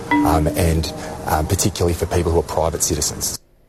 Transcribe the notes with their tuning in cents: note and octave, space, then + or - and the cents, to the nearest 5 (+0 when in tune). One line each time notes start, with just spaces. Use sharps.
D4 +10